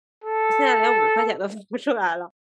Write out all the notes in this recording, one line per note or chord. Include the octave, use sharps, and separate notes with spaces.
A4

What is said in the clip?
现在连五十块钱都发不出来了。